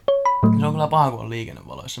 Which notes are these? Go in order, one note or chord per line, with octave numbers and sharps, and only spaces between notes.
C#5
B5
A2 F#3 A3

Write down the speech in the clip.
Se on kyllä paha, kun on liikennevaloissa.